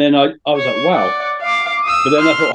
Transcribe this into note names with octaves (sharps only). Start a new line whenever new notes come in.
C#5
D5 F#5
F5 D6
D#6 E6
C6 F6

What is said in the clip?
then I, I was like, "Wow," but then I thought